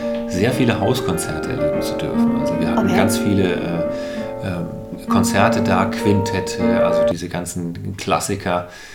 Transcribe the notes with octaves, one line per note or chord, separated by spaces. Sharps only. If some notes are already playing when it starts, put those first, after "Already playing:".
Already playing: A#2 D4
A2 D#4
G4
G4
F4
D#4
C4
D4
A2 D#4
A#3
C4
D4
D#4
F4
G4
A2 F4
D#4
D#4
D4
C4
A2
A#3
C4
A2 D4
A4
A#4
A#2 C5
D5
G4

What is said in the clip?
sehr viele Hauskonzerte erleben zu dürfen. Also wir hatten Okay. ganz viele äh, ähm, Konzerte da, Quintette, also diese ganzen Klassiker